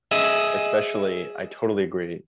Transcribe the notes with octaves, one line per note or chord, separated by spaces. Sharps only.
G#4 D#5 E5